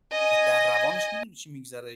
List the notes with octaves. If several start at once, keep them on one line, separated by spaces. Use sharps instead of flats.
D#5 G#5